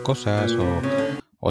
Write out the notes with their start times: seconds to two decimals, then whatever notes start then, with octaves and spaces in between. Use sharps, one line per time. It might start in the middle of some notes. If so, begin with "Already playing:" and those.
Already playing: B2
0.37 A#2
0.61 C3
0.83 C#3
0.98 D3